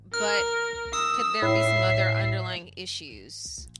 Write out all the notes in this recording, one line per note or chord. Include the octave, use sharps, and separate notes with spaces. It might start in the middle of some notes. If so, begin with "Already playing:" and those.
A#4 F6
D#6 E6
A2 E5 C7